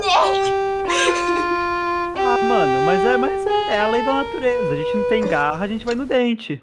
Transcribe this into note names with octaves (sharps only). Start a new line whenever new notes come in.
G4
F4
G4
G#4
A4
A#4
B4
B4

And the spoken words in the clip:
e né? Ah, mano, mas é, mas é, é a lei da natureza. A gente não tem garra, a gente vai no dente.